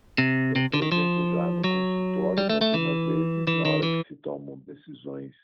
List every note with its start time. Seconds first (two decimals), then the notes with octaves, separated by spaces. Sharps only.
0.18 C3
0.56 C3
0.74 D3
0.82 D#3
0.92 F3
1.64 F#3
2.38 G3
2.50 A3
2.61 A3
2.74 E3
3.47 E3
3.65 D#3
3.83 E3